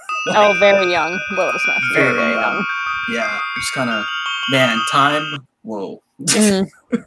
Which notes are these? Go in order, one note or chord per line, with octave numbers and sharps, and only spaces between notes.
D#6 E7
F#6 D#7
G6 D7
D#6
D#6 D#7
D#6
F#6
D#6
D#7
D#6
D7
F#6
F6 C#7
C#6
C#6
C#6
D#6
G6
D#6
G6
D#6 C7
D#6
G6 C#7
G6
F6 F7
F6 F#7
C#6 G7
C#6 F#7
D#6 E7
D#6
D#6 F#7
D#6